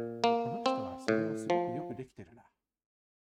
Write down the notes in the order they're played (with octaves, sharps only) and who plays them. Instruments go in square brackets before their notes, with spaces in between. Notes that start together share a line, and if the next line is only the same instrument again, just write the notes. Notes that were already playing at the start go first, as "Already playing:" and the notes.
Already playing: [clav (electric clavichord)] A#2
A#3
C4
A2
F3